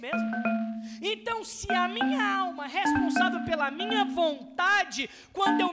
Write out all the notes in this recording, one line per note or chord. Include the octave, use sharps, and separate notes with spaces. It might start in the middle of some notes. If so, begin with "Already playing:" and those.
A3
A#3
A3
A#3
C4
D4
C4
A#3
A#3
A#3
C4
A#3 D4